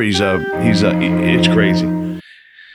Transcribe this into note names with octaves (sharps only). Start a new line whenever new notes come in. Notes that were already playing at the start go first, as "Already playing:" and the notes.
G4
F2 D#4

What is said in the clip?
He's a he's a. It's crazy.